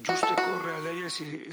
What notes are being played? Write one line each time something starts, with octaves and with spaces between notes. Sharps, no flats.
F#4
A4
F#4